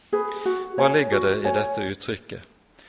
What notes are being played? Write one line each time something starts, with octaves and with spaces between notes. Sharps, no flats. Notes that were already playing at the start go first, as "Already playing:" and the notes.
G#4 B4
F#4
C#5 G#5
F#4
C#5 G#5